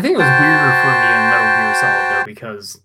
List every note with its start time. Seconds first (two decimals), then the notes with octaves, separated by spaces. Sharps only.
0.19 F#4 C5 G5 A5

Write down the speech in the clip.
think it was weirder for me in Metal Gear Solid though because